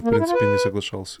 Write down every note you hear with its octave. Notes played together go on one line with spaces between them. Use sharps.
A#3
A#4
E4
F4
B4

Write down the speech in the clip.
в принципе, не соглашался.